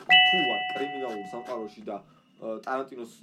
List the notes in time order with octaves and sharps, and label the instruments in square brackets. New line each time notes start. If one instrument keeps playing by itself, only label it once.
[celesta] F#5 B6 E7 F#7